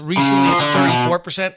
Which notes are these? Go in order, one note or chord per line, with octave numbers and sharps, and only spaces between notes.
C#3
F3
D3
C#3
B2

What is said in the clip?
recently, it's 34%